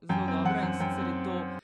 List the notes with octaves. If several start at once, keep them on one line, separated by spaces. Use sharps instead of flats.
F#2 G5
C4
F#2 F#5
F#2
F#2 G5
C4